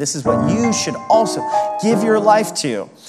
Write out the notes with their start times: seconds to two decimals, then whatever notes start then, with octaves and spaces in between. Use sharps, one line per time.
0.25 E1 A#1 G2 D4 D5 C#6
0.64 G5 C6 C7
1.13 D#4 F#4
1.39 A5
1.51 D#5 G#5
1.90 F3 D#4 F4 G4